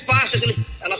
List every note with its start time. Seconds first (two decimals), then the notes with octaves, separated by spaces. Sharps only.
0.11 A2
0.34 A#2
0.45 A#2
0.57 A2